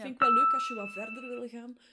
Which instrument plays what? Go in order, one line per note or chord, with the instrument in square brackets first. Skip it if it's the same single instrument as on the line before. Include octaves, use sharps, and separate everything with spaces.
[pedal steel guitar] E6